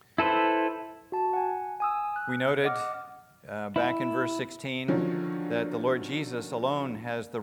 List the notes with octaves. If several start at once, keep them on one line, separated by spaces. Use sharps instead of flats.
E4 A4 B4 C5
F#4 A5
F#5 G#5
G#5 D#6 E6
F#6
D#5 F#5 D6 F6
E4
D3 D#3 F3 F#3 C#4